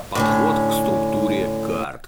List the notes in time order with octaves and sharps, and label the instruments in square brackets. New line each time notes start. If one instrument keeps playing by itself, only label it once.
[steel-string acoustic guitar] A2 D3 C#4